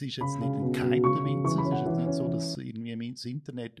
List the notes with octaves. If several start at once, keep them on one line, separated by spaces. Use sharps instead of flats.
C#3 B5
C#3
B2
B2
C#3 C#6
C#3
E3 C#6
B5
C#4
F#5
E3
C#4
E3